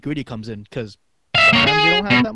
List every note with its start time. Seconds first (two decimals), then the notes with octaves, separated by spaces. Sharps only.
1.35 E5 F5
1.53 A#3 C#5
1.67 G#4
2.10 B2